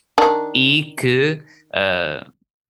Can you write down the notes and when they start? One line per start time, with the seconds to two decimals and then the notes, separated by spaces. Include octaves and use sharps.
0.18 D#3 D4